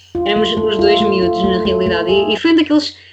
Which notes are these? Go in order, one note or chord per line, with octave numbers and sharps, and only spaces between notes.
F4
A3
A3
F4
A3
F4
A3
A3
A3
G#4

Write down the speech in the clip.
Éramos os dois miúdos, na realidade. E, e foi um daqueles